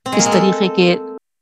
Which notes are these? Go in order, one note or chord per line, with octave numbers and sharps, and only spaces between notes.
C4
G#3
A#3
G#3
A4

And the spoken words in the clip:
اس طریقے کے